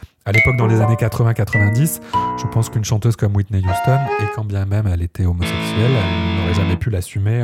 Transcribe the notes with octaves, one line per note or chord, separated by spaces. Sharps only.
E5 C7 C#7
F#3 G4 A4
D5 F#5 C6
A#3 D#4 B6
B1 B5
F5 A#5
G#4
E3 A3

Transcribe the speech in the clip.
à l'époque, dans les années 80-90, je pense qu'une chanteuse comme Whitney Houston, et quand bien même elle était homosexuelle, elle n'aurait jamais pu l'assumer.